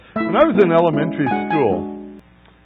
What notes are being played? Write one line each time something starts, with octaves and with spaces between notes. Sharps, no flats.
A3 E4 E5
G#3 B3 E4
G#3 C#4 E4
G#5
G#3 D4 F#4 F#5
G#5
G#3 D4 F#4